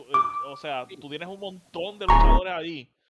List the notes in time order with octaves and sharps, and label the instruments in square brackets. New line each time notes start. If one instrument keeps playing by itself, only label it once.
[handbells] D6
[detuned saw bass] D1 [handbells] G#5 A#5 C#6